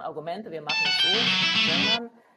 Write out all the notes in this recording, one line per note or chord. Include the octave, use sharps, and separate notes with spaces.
A5
F#5
G5
B1
F#3
E4
A3
F#2
B4